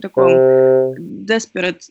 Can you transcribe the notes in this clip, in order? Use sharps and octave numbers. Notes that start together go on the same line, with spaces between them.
C3